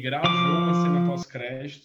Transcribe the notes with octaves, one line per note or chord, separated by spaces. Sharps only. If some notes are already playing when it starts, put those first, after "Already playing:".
F3 D6